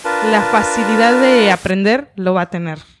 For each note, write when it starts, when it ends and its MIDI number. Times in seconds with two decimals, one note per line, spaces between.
0.05 1.53 62
0.05 1.53 65
0.05 1.53 70
0.05 1.53 71
0.05 1.53 81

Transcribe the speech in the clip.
la facilidad de aprender lo va a tener